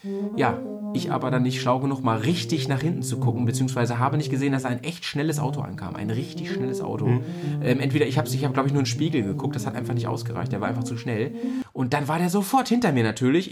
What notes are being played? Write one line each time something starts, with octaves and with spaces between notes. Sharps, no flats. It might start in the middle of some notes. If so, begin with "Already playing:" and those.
G3
G#3
A#3
C4
G#3
G#3
F3
D3
D#3
D3
C3
G#2
A#2
C3
C3
A#2
G#2
C3
C3
A#2
C3
D3
C3
D3
C3
D3
D#3
D#3
F3
D#3
F3
G3
D#3
D3
D#3
F3
D3
C3
A#2
C3
A#2
C3
D#3
A#2
A#2
D3
D#3
D3
C3
D3
G#2
A#2
A#2
C3
A#3
C4
A#3
A#3
C4